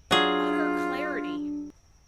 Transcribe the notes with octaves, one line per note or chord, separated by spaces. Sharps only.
F#3 D4 F4 G#4